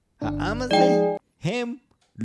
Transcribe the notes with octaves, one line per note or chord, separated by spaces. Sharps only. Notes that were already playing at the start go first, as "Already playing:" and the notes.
G1 D3 D4
F3 G#3 D#4 G#4 D5 G5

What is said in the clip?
העם הזה, הם